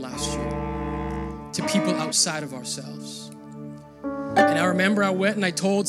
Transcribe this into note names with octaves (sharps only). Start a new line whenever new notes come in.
C2 D3
B3 D#4 D5
D4 D5 G5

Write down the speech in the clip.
last year to people outside of ourselves. And I remember I went and I told